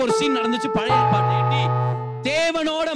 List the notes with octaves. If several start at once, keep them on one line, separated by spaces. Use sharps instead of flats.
A4
B2 G#5 A5 D#6